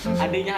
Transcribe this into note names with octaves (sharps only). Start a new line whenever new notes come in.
F2